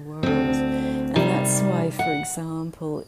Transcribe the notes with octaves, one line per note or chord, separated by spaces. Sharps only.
D2 C4
C3 D#3 G3
F#5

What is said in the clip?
world. And that's why, for example,